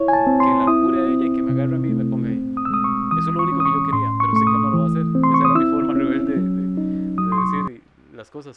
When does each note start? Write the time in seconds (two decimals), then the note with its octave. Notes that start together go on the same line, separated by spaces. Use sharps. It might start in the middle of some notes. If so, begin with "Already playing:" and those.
Already playing: E4 C#5
0.08 G#5
0.13 A5
0.27 C4
0.40 C6
0.67 E4 D#6
1.09 C4
1.49 C3
1.89 A3
2.30 C4
2.57 D#6
2.65 E6
2.71 G#3 D#6
2.84 C#6
3.11 E3 D#6
3.39 C#6
3.52 C#4
3.60 D#6
3.66 C#6
3.93 A2 C6
4.20 C#6
4.33 A3 C#6
4.47 D#6
4.74 E3
5.15 C4
5.23 C6
5.34 C#6
5.45 D#6
5.55 E4 E6
5.96 C#4
6.37 F#3
6.77 D#4
7.18 F#3 D#6
7.32 C6
7.38 C#6